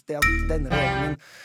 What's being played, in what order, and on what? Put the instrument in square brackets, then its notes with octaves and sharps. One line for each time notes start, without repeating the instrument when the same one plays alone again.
[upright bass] D#1 E4 [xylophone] E6 A#6 D7
[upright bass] C2 F2 [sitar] F3 G3 F4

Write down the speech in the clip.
at, denne regjeringen